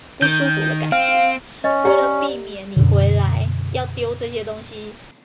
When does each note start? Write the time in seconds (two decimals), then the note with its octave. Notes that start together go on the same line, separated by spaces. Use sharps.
0.22 D#3 G6
0.92 C4 F5
1.64 C#4 C#5 D#5
1.85 G4 C#5 D5 F#5 A#5
2.76 F#2 B2 D3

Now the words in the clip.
不舒服的感觉。为了避免你回来要丢这些东西，